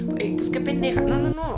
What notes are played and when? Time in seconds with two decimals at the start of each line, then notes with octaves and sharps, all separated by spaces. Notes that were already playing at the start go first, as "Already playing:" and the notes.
Already playing: F3 A#3
0.08 D#4
0.23 F3
0.38 A#3
0.52 F3
0.67 A#3
0.81 F4
0.97 C#4
1.11 B2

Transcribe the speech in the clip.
eh, pues qué pendeja. No, no, no.